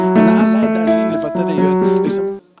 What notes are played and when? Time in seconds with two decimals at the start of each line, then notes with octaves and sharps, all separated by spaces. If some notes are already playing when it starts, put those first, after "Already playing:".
Already playing: F#3 E4
0.15 A3
0.39 A3
0.63 A3
0.87 E4
1.10 E4
1.35 F#3
1.58 F#3
1.81 G3
2.07 G3